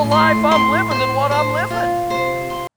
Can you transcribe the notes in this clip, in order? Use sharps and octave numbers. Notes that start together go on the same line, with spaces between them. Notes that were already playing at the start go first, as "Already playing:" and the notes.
Already playing: A2
C6
C6
A2 C5
C5
A#2 F4
C3 C5
C6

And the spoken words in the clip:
life I'm living than what I'm living.